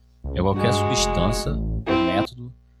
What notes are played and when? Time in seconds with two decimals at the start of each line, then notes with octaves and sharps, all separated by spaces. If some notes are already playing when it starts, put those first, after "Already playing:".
0.24 C#2
0.54 G2 G#3 F#4
0.98 F1
1.46 A1
1.87 C4 E4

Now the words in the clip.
é qualquer substância ou método